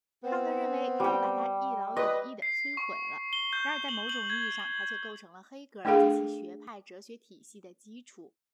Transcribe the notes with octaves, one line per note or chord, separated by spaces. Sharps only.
B3 C4
G3 G5
B4 D#5
C7
C#6
G7
G6
F#7
F#7
G#6
F#7
A3 D4 G#4 A4 F5